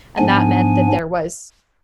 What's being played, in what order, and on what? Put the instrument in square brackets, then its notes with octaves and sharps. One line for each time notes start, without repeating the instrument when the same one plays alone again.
[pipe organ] G#2 F3 B3 D4 G#5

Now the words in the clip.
And that meant that there was